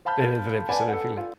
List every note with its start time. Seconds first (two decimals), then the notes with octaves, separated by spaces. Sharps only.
0.05 C5 F5 A5 B5 F6 G6
0.69 B4 D5 F#5 G#5 A5 B5
0.88 A4 F#5
1.17 F4